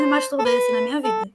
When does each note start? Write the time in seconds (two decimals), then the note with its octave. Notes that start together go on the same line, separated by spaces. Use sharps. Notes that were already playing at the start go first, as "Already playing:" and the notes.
Already playing: C5
0.39 A4
0.45 B4
1.04 A4